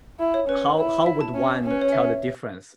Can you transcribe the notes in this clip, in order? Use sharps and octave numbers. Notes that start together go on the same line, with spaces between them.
E4
C#5
C#4 B4
E4
E5
A5
C#4
C#4
B4
C#5
E5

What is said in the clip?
how how would one tell the difference?